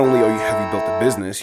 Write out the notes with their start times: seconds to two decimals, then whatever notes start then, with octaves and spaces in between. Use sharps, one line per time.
0.03 A3 E4 A4 G5 A#5 E6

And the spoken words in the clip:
only are you have you built a business,